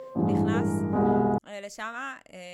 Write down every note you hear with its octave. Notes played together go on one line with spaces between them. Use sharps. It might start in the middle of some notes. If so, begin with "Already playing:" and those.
Already playing: C5
A1 G2 E3 G#3
A#4
C2 B2 G#3